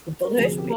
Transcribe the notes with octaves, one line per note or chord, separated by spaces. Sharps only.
A#4
D2 C3 F3 G#4
G4